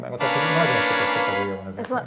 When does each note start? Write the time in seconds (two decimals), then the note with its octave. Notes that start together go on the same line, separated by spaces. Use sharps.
0.21 A#3 C#4 D4 B4 F5